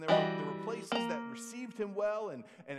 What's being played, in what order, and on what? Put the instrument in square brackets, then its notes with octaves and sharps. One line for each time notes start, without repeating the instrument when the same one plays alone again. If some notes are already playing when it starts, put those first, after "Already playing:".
[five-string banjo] E3 G3 F#4 D#5
A#3 A#5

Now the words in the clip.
there were there were places that received him well and and